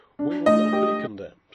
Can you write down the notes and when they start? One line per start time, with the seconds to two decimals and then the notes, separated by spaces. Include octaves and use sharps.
0.19 D4
0.46 A3 D#5
0.73 G4